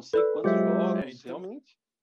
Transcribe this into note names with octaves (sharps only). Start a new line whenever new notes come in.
A4 B4 D5 E6
F#3 G#3 F4 G4 C5 E5